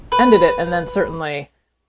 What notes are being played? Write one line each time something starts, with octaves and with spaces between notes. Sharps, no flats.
B4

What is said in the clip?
ended it. And then certainly,